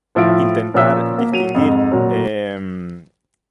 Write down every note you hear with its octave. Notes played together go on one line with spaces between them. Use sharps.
A2 F3 E4 F4 D7
A#2 F3 C#4 F4 E6 B6
A#3
F#3 D#7 F7
F2 G#2
A#2 F#3